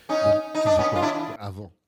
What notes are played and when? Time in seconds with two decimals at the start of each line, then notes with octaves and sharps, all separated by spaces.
0.09 C#4 D#4
0.55 D#4
0.66 D4
0.78 B3 C#4
0.95 F4
1.02 D4 E4